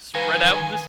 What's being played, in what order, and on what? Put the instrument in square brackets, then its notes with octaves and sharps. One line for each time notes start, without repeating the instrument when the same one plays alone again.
[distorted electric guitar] G2 D#3 [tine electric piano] B4 F5 A#6 [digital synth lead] G#5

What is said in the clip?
spread out this